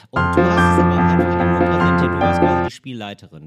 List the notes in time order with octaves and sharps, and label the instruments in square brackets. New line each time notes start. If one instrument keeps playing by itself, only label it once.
[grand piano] F2 C6 F6
F3
F2 D6 G6
F3
F2
F3
F2
F3
F2 C6 F6
F3
F2 D5 G5
F3